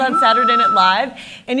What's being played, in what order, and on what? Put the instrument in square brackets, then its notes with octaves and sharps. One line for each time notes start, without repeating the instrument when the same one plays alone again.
[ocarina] E6